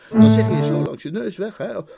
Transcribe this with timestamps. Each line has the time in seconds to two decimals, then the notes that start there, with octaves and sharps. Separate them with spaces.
0.13 A2 A3
0.52 D3